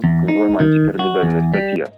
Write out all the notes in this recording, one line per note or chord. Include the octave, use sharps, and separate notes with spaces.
E2
D#4
D#3
F#4
E2
G3